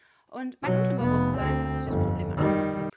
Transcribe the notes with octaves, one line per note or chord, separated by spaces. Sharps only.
B2 F#3
F1 B3
D2 C4
G1 F2
D#3 G3